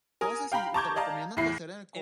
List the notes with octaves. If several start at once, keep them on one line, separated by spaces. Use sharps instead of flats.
A#4 G#5 D#6
F5 G5 A#5 B5
A5 A#5 C#6 D6 G6 G#6
D5 D#5 F5 A5 A#5
E2 A2 E4 C7